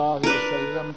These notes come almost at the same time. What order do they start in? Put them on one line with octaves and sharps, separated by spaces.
A#4 B4 D4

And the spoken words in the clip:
علیہ وسلم